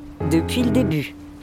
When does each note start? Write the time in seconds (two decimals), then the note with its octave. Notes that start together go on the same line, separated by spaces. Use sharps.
0.20 F2 G#4
0.60 C3 D#3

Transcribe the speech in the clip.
depuis le début,